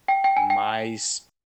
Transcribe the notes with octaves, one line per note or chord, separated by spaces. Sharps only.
G5
G5
G#5
G5